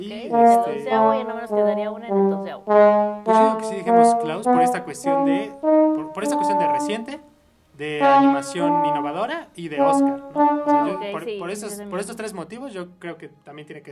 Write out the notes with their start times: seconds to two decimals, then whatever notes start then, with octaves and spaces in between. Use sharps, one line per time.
0.32 A#3
0.91 A3
1.50 G#3
2.09 G3
2.68 G#3
3.27 A3
3.87 A#3
4.46 B3
5.05 C#4
5.64 D#4
6.23 D4
8.01 C#4
8.60 D4
9.78 C#4
10.36 D4
10.67 D4